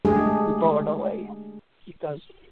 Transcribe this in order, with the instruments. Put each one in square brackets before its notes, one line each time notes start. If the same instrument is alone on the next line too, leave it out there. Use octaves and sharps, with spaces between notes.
[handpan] G#3 A3 D4 G4 G#4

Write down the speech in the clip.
and throw it away. Because